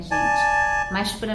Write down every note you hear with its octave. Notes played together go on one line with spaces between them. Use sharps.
D5 G#5 A5